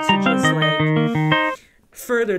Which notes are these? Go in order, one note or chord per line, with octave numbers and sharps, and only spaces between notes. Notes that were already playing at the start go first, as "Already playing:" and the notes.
Already playing: D#4
G3 A#5
C4 F5
D#3 D#5
D#4 D#5
D#3
A#3
D#3
D#4 C5